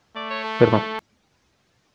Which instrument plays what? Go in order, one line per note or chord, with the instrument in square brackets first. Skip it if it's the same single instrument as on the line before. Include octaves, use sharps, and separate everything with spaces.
[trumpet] A3 [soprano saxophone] D5
[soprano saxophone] C#5
A4
A4
A4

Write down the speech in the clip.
perdón,